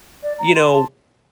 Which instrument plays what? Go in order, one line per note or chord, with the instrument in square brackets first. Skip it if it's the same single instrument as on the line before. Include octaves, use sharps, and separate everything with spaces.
[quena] D5
A#5
C6
A5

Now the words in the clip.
you know